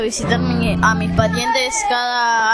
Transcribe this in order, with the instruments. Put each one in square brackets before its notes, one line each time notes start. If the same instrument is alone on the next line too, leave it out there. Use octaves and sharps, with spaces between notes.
[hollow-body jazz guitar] F2 D3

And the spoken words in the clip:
visitar mi- a mis parientes cada